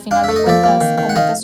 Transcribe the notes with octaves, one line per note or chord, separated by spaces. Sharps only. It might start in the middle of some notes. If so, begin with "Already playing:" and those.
D4 F5
A3 E5
D#5
F3 D5 E5
A#3
D#3
D#3
F#5
D#3 D#5 F5